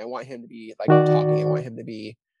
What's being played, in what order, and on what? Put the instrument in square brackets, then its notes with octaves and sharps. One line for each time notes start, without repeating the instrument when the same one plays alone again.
[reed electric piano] D#3 F#4 D5